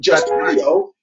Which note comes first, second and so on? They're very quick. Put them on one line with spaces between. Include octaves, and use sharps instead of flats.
B4 F5 G#4 G#5